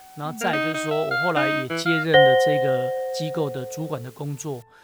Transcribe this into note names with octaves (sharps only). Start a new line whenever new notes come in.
A#3
D#4
D#4
E5
F5
D#4
E3
F5
C5 F#5 A#6 G7